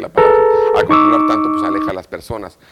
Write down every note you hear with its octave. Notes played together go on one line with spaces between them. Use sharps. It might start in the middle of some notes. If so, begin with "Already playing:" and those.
G#4 A4 B4 A#5
D#4 C#6 D6 E6